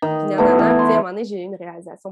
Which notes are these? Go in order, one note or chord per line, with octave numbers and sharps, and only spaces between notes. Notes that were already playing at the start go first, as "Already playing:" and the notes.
D#3
A3 B3 E4
E3
C6